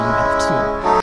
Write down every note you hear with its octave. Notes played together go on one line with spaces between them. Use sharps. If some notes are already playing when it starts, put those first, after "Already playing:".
Already playing: G#3 C#4 E4
F#3 A3 D#4